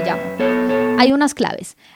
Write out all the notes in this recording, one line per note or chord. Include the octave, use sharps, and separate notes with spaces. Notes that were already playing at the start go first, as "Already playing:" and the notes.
Already playing: F#2 B4 E5
F#3
B3 A4 C#5
B2 A4 C#5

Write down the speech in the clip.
llamo. Hay unas claves.